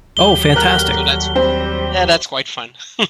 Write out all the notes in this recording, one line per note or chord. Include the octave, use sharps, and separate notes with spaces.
D#2 F#3 G4 G7
G3 F#4 A4 A#4 F#6 F#7
G3 C4 C5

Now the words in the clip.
Oh, fantastic! So that's yeah, that's quite fun.